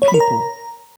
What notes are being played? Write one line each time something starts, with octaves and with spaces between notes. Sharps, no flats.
C#5
B5
A#4
A#5